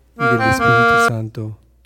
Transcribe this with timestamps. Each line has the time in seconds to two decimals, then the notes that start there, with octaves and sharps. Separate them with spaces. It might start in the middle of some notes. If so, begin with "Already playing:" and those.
0.19 A#3
0.39 C4
0.59 A#3